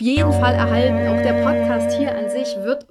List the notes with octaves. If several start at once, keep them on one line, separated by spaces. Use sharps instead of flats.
F#2 A#3 D5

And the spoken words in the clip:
jeden Fall erhalten. Auch der Podcast hier an sich wird